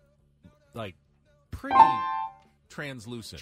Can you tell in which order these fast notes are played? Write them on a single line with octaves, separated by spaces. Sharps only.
G5 C6 A5